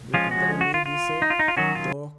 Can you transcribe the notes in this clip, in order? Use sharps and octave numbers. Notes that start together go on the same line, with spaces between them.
F3 G#3 C#4 F4
F#4
F#4
F4
F4
D#4
F4
D#4
F4
D#3 F#3 C#4 F#4
F4